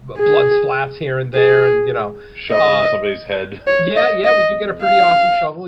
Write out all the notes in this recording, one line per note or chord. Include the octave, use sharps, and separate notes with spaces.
G#4
G#4
D#5
C#5
D#5
D#5
F5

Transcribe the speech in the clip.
blood splats here and there, and you know, Shovel uh, on somebody's head. yeah, yeah, we do get a pretty awesome shovel.